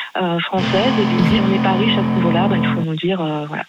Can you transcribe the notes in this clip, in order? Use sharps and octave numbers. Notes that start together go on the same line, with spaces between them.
C3 A3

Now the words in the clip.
euh, française. Et bien, Mhm. si on n'est pas riche à ce niveau-là, ben, il faut nous dire euh, voilà